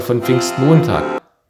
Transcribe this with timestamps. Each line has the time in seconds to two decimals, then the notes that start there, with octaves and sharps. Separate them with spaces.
0.20 C3 F3 C4 F4
0.86 D2 C3 F3 C4 F4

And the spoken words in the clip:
von Pfingstmontag.